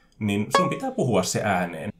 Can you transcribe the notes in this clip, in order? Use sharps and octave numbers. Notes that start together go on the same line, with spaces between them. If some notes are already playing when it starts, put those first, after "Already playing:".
C#5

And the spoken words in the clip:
niin sun pitää puhua se ääneen.